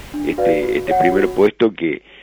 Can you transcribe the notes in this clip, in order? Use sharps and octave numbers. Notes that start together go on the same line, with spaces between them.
D4
F#4 B4 D5 F5
F#4
C#5 F#5
F#4